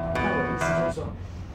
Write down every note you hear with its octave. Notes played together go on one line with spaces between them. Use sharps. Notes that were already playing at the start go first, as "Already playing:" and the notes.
Already playing: E2
B2
E2